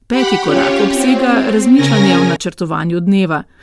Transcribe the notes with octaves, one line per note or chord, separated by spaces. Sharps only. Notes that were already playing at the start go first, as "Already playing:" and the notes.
G4 F#5 B5
C#4 F4 G4 C#5
C4
C#3 C#4 A#4 G#5 A#6